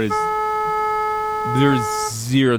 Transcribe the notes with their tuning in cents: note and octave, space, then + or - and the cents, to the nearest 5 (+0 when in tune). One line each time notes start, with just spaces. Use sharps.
A4 -45